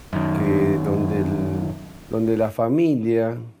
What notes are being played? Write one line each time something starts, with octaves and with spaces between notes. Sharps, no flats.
F#2 D#3